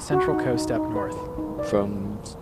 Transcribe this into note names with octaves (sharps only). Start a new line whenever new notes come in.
F#4
D#4
D#4
D#4
B4
B4
D#4
D5